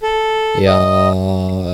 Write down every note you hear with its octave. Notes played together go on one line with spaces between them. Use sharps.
A4
D#5